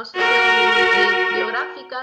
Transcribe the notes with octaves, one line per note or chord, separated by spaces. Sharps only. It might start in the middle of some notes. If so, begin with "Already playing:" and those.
F#4 A#4